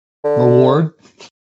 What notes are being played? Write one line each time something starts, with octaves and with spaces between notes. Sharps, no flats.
D3